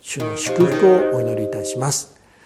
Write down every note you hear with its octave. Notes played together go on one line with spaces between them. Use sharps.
D#3 D#4
F3 G4 C5 D#5
C#3
D#3 D#4
G4 C5 D#5